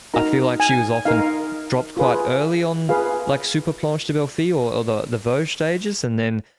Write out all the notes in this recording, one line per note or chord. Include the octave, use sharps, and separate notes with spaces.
D#4 F#4 A#4 A#5
G#5
D#4 A#4 F5
F4 G#4 B4
F4 G#4 B4 F5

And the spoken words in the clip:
I feel like she was often dropped quite early on like Super Planche des Belles Filles or, or the, the Vosges stages, and then